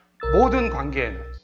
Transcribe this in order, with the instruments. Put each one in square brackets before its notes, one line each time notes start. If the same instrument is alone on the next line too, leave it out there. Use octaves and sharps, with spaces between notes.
[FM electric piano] B1 A#4 E6 A6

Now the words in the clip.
모든 관계에는,